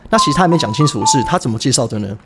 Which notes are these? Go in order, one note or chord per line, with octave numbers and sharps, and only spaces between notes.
C6
B5
D6
A5